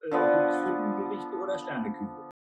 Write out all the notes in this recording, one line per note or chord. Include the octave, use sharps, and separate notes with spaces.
D3 F3 B3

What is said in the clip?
Äh, Gibt es Frittingerichte oder Sterneküche?